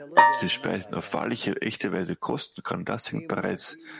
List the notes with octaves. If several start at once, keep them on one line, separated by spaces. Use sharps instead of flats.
D5 A#5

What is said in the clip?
diese Speisen auf wahrliche, echte Weise kosten kann, das hängt bereits